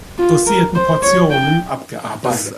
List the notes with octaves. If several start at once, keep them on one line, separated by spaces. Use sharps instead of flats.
F4
A#4
C5
C#5
G5